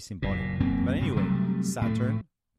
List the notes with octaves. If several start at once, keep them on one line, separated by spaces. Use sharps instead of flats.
F#1 A#2
E1 F#2 A#3 C4
C2 G2 C#3
C3 F#3 G3 A3
A2 A3